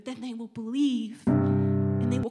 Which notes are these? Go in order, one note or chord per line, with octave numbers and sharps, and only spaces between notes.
G2 C3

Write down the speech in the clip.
then they will believe, and they will